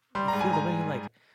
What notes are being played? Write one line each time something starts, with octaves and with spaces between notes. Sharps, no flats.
G3 C6
G#2 A#5
G#5
A#5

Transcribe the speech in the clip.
you feel the weight, you're like,